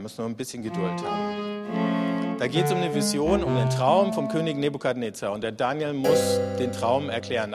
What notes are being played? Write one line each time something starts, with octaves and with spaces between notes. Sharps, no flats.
F3
G#3 G#4
F3 A3 C#4
D3
G#3
C#2
C3
A3
G2 B2 C4 G#5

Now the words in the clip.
müssen nur ein bisschen Geduld haben. Da geht es um eine Vision, um einen Traum vom König Nebukadnezar. Und der Daniel muss den Traum erklären.